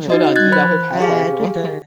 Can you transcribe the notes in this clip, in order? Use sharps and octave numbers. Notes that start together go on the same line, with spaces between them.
D#4 F#4 D#5
F#6 G#6 A6
C5 B5 F#6
G4 G#4 F5